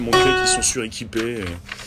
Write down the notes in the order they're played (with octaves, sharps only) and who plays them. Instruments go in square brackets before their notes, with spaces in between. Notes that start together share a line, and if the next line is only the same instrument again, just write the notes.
[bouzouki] F#4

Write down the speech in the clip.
montrer qu'ils sont suréquipés.